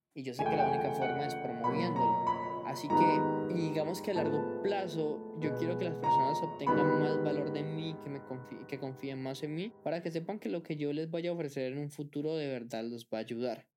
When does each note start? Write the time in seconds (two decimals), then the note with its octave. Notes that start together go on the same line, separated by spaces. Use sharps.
0.39 F#2 C#3 E3 A3 G#5
0.46 G5
0.53 F#5
0.60 G5
0.70 G#5
1.02 F#5
1.64 B2 F#3 A#3 B5
1.96 A#5
2.27 B5
2.90 G#2 D#3 G3 B3 A#5
4.15 A2 F3 G#3 B3 A5
5.41 B2 G#3 B3
6.04 A#5
6.67 G#2 D#3 G3 B3 B5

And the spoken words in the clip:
Y yo sé que la única forma es promoviéndolo. Así que, digamos que a largo plazo, yo quiero que las personas obtengan más valor de mí, que, me que confíen más en mí, para que sepan que lo que yo les vaya a ofrecer en un futuro de verdad los va a ayudar.